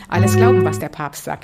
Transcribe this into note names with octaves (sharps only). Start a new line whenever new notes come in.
G#2 F#4